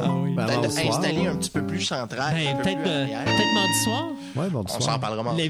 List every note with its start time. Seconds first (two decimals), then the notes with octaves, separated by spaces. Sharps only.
0.06 F3 B5
0.57 D3 G#4
1.16 F2 G3 B4
1.55 G2 G3 C#4
2.46 C#4
3.26 A2 D4 A#5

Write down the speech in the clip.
Ah oui. Peut-être soir, installée ouais. un petit peu plus centrale, Ben, un peu peut-être, plus euh, arrière. peut-être mardi soir. Ouais, bon, On s'en parlera mardi.